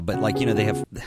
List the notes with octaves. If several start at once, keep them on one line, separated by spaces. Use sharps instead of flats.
C#3 F#4
B3 G#4
F4
C#3 F#4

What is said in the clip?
But like, you know, they have.